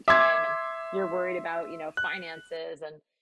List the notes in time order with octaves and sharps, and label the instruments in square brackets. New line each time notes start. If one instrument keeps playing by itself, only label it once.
[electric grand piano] E5 C6 [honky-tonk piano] D6 G#6
[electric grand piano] F#6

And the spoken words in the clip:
time and you're worried about, you know, finances and,